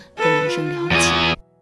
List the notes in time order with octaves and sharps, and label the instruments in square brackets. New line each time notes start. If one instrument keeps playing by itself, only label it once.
[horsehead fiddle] A4 B4
F4
[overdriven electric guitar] E2 G#4